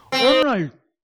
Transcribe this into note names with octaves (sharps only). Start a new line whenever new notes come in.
C4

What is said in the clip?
어느 날